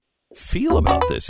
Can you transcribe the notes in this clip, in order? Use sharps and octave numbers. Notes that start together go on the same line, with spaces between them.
D#2
C#4 F#4 D5
B4